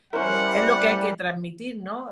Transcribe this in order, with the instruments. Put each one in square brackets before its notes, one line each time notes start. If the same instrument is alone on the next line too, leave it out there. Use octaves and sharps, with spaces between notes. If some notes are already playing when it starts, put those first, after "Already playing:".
[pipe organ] G3 [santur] C#4 A#4 [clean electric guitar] E4 C5 [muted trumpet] F#5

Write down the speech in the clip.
eh, es lo que hay que transmitir, ¿no?